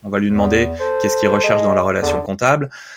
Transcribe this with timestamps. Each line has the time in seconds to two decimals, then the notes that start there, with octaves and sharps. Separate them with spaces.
0.31 E2
0.80 A4 C5
1.44 G#3
2.02 E2 D3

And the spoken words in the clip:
On va lui demander qu'est-ce qu'il recherche dans la relation comptable,